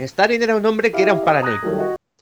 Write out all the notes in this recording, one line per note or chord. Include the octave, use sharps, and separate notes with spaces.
E4 G4 F5
D#5 D#6
A#5 D#6 F#6 G#6 A#6
D#3 F#3 G3 A3
F#4 D#5